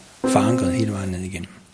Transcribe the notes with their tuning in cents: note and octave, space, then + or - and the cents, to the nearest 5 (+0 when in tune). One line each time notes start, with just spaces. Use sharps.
C4 -10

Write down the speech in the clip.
forankret hele vejen ned igennem.